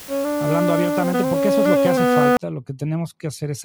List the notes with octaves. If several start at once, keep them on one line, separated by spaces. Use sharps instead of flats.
C#4
D4
C4
B3
C4
C#4
D4
C#4
C4
B3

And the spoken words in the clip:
hablando abiertamente, porque eso es lo que hace falta, lo que tenemos que hacer es